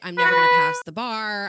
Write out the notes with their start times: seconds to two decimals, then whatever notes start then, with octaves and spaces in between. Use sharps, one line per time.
0.18 B4
0.24 F#4
0.31 B4